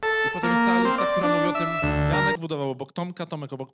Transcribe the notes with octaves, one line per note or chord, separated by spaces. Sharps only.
A4
A#3
C4
D5
D4
E5
D2
A#4